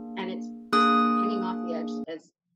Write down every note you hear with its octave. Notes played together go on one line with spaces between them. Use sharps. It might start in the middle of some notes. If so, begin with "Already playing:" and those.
Already playing: A#3 D4 G#4
A#3 D4 G#4 D#6 F#6